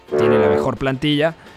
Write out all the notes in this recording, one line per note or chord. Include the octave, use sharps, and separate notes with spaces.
D2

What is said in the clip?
tiene la mejor plantilla,